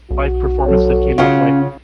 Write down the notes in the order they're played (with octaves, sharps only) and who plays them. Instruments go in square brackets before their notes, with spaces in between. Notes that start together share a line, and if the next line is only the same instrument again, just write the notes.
[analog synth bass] B1 [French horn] F#4
[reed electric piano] F#3 A4 C#5
[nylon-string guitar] C#3 F4 F#5 [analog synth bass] C#4 [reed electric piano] F5